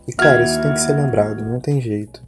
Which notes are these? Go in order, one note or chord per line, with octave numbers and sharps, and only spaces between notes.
D#2 E4 F#4 F6 G#6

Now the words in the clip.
E cara, isso tem que ser lembrado, não tem jeito.